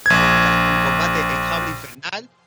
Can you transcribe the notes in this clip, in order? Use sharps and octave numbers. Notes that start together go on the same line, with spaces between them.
A#1 G#6